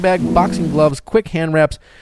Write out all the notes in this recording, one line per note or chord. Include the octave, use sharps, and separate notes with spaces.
E2 A#2 E3 F#3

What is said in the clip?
bag, boxing gloves, quick hand wraps,